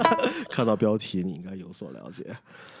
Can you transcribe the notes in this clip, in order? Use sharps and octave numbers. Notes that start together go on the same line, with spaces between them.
E4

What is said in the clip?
看到标题你应该有所了解。